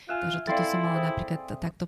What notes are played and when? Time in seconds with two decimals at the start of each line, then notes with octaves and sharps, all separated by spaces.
0.09 F4 E5 G#5 F#6 E7
0.47 C4 E4 A4 D5 F5 C6 A6
0.95 G#4 C5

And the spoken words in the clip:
takže toto som mala napríklad takto